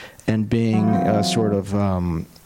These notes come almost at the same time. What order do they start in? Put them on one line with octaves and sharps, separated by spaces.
F#3 E3 F4 D#4 C4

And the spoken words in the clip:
and being uh, sort of um,